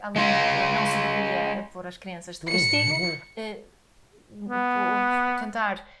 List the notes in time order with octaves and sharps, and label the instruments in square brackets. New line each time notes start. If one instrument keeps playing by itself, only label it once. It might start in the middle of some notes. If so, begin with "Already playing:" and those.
[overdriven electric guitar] G#3 F4
[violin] C#7
[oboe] B3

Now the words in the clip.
além de que não se devia pôr as crianças de castigo, uhum. eh, tentar